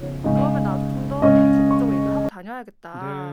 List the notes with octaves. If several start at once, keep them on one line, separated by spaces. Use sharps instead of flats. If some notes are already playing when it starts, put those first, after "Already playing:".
Already playing: C#3 F3 B3 D#4 C#5
C#3 G#3 D#4
C#3 G#3 C#4 D#5
C#6